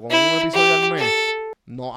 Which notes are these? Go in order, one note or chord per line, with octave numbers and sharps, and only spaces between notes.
E4
G4
A4